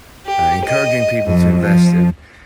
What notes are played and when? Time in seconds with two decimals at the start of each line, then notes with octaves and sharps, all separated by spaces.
0.25 G4
0.65 D#5
1.25 F2
1.58 F3